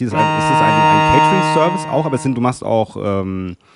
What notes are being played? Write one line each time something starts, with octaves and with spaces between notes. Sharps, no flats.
D#3 A#5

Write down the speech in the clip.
Ist, ein, ist es ein, ein Catering-Service auch, aber sind, du machst auch ähm,